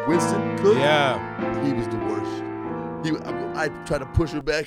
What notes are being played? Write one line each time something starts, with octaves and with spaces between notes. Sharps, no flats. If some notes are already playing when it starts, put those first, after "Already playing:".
Already playing: A#4 D5
A2 E3 A#3
F4 A4
A2 F3 A3 C4
E4 G4
E2 E3 A#3
D4 F4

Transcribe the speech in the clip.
Winston Cook, Yeah. he was the worst. He, I, I tried to push him back.